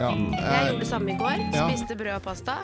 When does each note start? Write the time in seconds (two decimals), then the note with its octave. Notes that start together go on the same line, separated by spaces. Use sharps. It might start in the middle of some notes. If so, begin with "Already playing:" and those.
Already playing: E5
0.08 G#2 E3 G#3
0.33 F#5
0.37 F#2 D#3 F#3 F5
0.66 C3 E3 G3 A#3
0.95 F2 C3
1.10 G5
1.20 G5
1.25 F2 D3 F#3 A3 G#5
1.39 G#5
1.53 A#2 G3 A#3 G#5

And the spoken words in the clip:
Ja. Jeg Eh, gjorde det samme i går. Ja. Spiste brød og pasta.